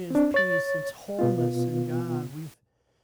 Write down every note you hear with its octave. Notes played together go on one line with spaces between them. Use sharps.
C4 D4
C#5 A6
B2 B3 F4